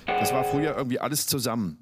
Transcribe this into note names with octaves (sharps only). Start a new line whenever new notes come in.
G#4 B4 C5 D5 F#5 G5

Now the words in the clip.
das war früher irgendwie alles zusammen.